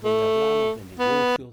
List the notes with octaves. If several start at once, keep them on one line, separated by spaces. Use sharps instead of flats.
A3
B3